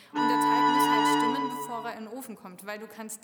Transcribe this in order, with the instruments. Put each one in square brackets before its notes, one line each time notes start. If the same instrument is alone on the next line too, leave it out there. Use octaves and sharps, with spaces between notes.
[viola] D3 B5 [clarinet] D4